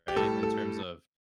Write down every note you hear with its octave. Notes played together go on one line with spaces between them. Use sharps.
G4
A2 G3 A4
A4